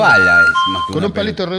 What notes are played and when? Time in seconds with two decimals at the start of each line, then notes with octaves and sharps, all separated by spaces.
0.05 F6
0.54 C6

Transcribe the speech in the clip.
bala es más que Con una un palito pelota.